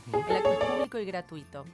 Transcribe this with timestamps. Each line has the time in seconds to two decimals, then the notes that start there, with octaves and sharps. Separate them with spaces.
0.14 G#4
0.30 A4
0.45 C#5
0.61 D5